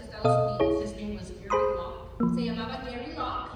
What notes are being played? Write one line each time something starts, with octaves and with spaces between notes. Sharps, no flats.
B2 A4 D#5 F5 D#6
C2 E4 G#4 C#5
G#4 C5 B5 C6 D#6
F3 A#3